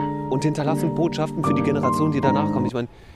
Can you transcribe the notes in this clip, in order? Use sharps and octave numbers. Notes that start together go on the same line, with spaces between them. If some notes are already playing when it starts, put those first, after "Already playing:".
Already playing: D3 G#3 D4 A#5
D3 G3 A#3 D4
G2 D#3 A#3 D4 D6
C6
G#2 D#3 G#3 D4 A#5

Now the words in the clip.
und hinterlassen Botschaften für die Generation, die danach kommen. Ich meine,